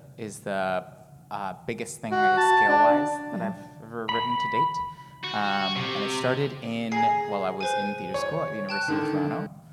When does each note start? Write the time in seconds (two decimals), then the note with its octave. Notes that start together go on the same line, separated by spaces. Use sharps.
2.11 F#4
2.37 A5
2.68 D4
4.09 B5
5.24 F#4
5.76 C3
6.92 G#4 A#5 C7
7.61 B4 C5 G#5
8.14 C#5
8.69 G5 A5 F#6
8.88 D3 D#3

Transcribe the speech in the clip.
is the uh, biggest thing I guess scale wise that I've ever written to date, um, and it started in while I was in theater school at the University of Toronto,